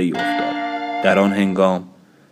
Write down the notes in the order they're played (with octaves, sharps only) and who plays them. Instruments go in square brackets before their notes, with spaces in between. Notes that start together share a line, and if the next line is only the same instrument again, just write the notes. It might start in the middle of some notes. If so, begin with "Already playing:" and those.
[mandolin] A#3 D4 [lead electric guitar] F5